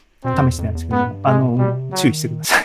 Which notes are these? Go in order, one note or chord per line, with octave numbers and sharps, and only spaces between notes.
B2 C4
F#2
F2
E2
F2
E2
F#2 B3
G2
G#2 G#3
A#2
B2 G3
C3
C#3 F#3
D#3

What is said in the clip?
試してないですけども、あの、注意してください。